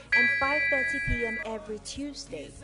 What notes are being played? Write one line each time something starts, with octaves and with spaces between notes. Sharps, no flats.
G#6 B6 D7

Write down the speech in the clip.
and 5:30 p.m. every Tuesday.